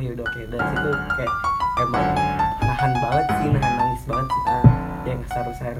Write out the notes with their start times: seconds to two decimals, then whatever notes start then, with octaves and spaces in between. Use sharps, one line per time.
0.26 F#6
0.59 G#1 F#2 D3 F6
0.76 F#6
0.93 F6
1.10 F6
1.27 D6
1.44 C#6
1.60 B5
1.77 D6
1.94 G#1 F#2 D3 F#5
2.17 G#5
2.39 A5
2.62 G#5
2.79 F#5
2.95 G#5
3.12 F#5
3.29 A1 G#2 F#5
3.62 G#5
3.79 A5
4.13 D6
4.30 B5
4.47 A5
4.64 F1 F2 D3
5.31 F#5